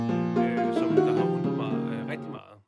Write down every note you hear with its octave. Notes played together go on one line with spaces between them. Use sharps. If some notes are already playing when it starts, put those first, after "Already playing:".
Already playing: A#2
F3
A#3 F4
F4
A#3
E4
D#3
F#4
F3 G4
C#3
A#3